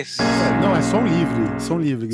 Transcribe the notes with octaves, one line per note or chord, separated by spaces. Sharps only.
B1 A#3 C#4 G#4 G#5 G#6